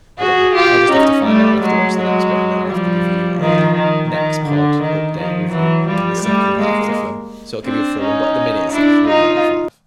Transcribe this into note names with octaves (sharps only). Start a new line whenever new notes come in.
F#4 G#4
F4 G4
C#4 D#4
G3 A3
F#3 G#3
F#3 G#3
F3 G3
D#3 F3
D#3
D#3
D3
D#3
D#3 F3
E3 F#3
F3 G3
G3 A3
G#3 A#3
C4 D4
C#4 D#4
D4 E4
D#4 F4